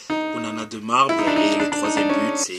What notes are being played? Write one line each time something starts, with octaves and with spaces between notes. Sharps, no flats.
D#4
E4
D#4
D4
D#4
D4
D4
D#4
D4
C#4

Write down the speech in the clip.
Onana de marbre. Et, le troisième but, c'est